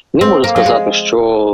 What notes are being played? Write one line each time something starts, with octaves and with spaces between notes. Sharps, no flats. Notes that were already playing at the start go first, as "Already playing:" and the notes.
C4
A#3
F#3
G#3